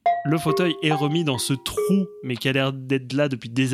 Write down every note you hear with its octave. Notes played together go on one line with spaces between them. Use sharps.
F5
G4
G5
F4
G#4